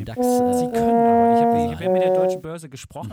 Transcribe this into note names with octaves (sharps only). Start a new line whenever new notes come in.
B3
A#3
F#3